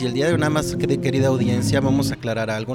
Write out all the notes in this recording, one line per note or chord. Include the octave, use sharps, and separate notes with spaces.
F3
C3
F3
F3
F3
C3
G#2
A1
A1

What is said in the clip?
Y el día de hoy, nada más, que- querida audiencia, vamos a aclarar algo.